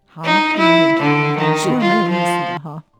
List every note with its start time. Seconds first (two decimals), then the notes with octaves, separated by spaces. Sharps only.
0.24 D#4
0.57 E4
1.00 D3
1.38 D#3
1.81 F4
2.09 F3